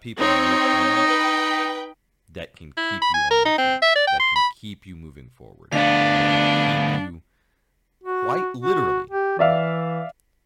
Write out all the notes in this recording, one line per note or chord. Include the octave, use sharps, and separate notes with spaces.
C4 D#4 C#5 G5
B4 G5
E4
B5
G#5
A#4
D#4
C4
E5
D5
G5
C6
B5
D2 B3 D4 F5
F#4
F#4
G4
E3 D5 E5 F5